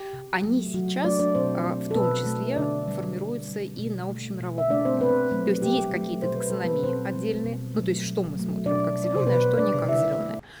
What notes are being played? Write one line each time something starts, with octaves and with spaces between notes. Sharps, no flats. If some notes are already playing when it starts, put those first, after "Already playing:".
Already playing: G4
C3
F#3 A3
C3 F#3 F#4
F#3 A3 D4 D5
D4 D5
B2 C4 C5
A3
A4
B2 B3 B4
A3
D3 D4 D5
G3
D3
G3
B2
A3
B2
E5
A3 D4 D5
C4 C5
C3 B3 B4
F#3 A3
C3 G3 G4
F#3 A3
B2 C5
B4
G3 A4
B3 B4
B2 C4 C5
G3
B2
F#3 A3
B2
F#3 A3
B2 D4 D5
G3
D5
C5
B2 B3 B4
G3 D4 D5
D3 E4 E5
A3